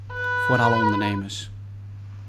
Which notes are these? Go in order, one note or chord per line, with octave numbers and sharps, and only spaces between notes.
B4